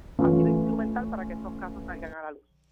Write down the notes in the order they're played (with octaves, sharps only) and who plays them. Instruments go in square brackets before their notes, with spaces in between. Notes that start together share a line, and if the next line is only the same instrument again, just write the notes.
[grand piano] E3 A3 C#4 F4